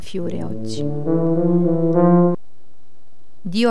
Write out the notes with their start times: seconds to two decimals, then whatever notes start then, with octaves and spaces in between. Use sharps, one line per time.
0.19 A2
0.48 A2
0.77 D3
1.06 E3
1.36 F3
1.65 E3
1.94 F3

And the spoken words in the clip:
fiore oggi. Dio